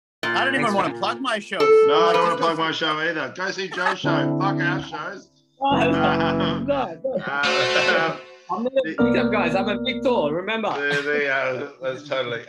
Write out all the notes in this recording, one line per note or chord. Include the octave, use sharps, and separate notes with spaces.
A#2
A4
B4
D3 C4 D4 E4
F#1 E3
A3 F#4 A4 C5
C2 A#3 B3 A#4 D5 F6